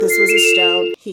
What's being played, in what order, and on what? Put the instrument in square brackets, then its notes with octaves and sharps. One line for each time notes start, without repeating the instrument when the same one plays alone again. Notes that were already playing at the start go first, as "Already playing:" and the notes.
Already playing: [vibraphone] F4 A4
[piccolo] C7
E7
F7
E7
F7